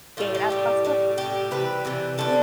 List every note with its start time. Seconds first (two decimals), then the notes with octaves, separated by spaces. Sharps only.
0.17 A2 G3 F4
0.35 G4
0.50 A2 G3
0.85 A2 G3
1.17 A2 G3 G4
1.51 C3 E3 G3 B4
1.85 C3 E3 G3
2.18 D3 G3 A4